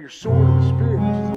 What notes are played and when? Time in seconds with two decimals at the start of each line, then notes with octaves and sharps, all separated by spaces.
0.23 F#2 C3
0.95 F#3 G#3